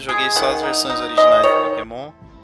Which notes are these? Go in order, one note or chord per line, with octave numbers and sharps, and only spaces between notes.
G#3 G#4
D#3 F#5
D#4
D#4
G#3 D#5
D#3 C#5